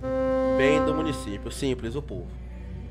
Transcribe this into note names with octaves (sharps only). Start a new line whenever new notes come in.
C4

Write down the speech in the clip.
bem do município? Simples, o povo.